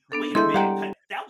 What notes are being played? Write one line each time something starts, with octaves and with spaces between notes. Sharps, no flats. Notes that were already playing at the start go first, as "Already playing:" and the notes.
B3 D4 A4
G#3 E4 A4 C6 G6
G3 G4 F#5 G5 A#5